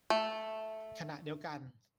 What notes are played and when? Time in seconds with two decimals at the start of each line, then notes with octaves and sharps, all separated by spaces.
0.10 A3